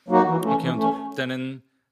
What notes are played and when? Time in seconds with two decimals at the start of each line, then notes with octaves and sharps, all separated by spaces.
0.08 F#3 A#3 D#4 F#4
0.26 E3
0.42 A3 C#4
0.60 E3
0.76 A3 C#4